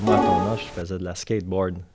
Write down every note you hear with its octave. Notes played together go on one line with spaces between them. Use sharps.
F#4
C#4
D4
G#4